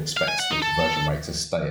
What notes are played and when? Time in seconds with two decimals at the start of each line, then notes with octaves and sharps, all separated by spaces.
0.17 F5
0.28 G#5
0.40 F#5
0.51 D#4
0.62 A4